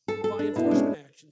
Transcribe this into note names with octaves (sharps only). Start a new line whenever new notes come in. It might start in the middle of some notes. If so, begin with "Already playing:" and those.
A4
A4
D4
B2 E4
D4
G#3 C#4